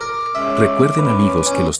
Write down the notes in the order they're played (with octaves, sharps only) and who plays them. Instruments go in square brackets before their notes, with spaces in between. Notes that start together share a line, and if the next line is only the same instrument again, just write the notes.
[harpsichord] A#4 [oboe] D6
[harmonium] G#3 C#4 [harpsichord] E5
[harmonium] C#4 [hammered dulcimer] B4
[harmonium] F2 [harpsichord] C#4